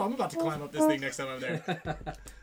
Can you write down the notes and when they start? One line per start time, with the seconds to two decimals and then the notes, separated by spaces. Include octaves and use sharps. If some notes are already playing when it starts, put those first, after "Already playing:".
0.35 E4
0.78 D#4